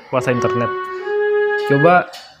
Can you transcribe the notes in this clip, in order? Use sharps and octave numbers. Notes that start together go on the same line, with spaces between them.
F#4
G#4